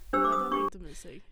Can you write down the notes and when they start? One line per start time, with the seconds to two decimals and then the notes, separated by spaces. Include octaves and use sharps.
0.13 D4 G4 C5 E6
0.24 D6
0.32 D#6
0.51 D4 G4 C#6